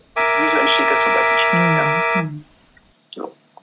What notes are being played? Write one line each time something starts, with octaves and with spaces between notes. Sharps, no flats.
A#4 E5 G#5 D6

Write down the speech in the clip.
wieso entsteht das so bei dir? Mhm. Ja. So.